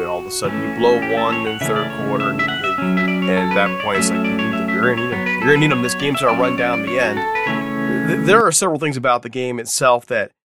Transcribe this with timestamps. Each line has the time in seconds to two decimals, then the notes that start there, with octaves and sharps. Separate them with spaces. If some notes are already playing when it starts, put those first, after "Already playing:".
Already playing: F#4
0.45 E3 A3 C#4
0.73 F#4
1.02 G4
1.17 A4
1.32 C#5
1.47 F#5
1.61 C#3 E3 A3 C#4 E5
1.76 D5
1.90 C#5
2.20 E5
2.39 E5
2.48 F#5
2.64 E5
2.78 F#3 C#4
2.97 E5
3.08 D5
3.22 C#5
3.37 A4
3.51 B4
3.66 C#5
3.80 D5
3.95 F#3 A3 C#4 E5
4.15 E5
4.24 D5
4.39 C#5
4.53 E5
4.68 E5
4.83 C#5
4.97 C#5
5.12 F#3 B3 C#5
5.26 B4
5.42 A4
5.56 B4
5.71 C#5
5.85 C#5
6.00 D5
6.14 E5
6.28 F#3 C#4 D5
6.44 C#5
6.58 D5
6.73 D5
6.87 C#5
7.02 F#4
7.17 A4
7.35 B4
7.46 C#3 E3 A3 C#4 C#5
7.61 C#5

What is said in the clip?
And all of a sudden, you blow one in third quarter, and you, and, and at that point, it's like you need to, you're gonna need them. You're gonna need them. This game's gonna run down the end. There are several things about the game itself that